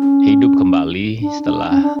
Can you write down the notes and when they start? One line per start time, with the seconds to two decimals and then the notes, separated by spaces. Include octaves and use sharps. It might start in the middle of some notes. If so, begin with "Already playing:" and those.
Already playing: C#4
1.21 D4
1.46 D4
1.70 C#4
1.82 D4